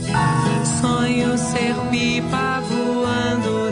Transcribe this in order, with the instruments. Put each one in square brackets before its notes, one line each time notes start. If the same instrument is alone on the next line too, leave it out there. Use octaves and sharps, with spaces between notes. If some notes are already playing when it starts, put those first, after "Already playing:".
[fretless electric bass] C3 D#3 [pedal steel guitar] A#3 F#6 [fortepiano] A5 A#5 C#6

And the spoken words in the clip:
Sonho ser pipa voando